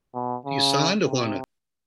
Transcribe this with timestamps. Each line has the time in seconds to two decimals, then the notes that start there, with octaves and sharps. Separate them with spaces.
0.14 B2
0.45 C#3
1.06 C3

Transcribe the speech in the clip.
第三的话呢，